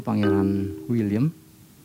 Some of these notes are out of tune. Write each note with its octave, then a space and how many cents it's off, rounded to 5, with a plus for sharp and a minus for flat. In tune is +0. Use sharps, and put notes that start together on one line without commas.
D#4 +30 G4 +0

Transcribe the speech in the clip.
pangeran William